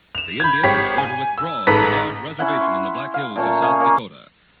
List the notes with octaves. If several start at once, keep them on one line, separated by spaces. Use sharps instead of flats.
E7 F7
B5 G6 G#6
G#1 G4 C#5 B6
G#5
E6
A1 G#2 A4 B4 B6
C#4 E4 F#5
C6
F5
A#2 A3 C#4 C#5
D#5 F5 G#5
A#3 C#5